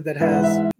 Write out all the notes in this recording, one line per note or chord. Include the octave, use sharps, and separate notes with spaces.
G#2 E3 G#3 B3 E5
F#5
E5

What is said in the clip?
that has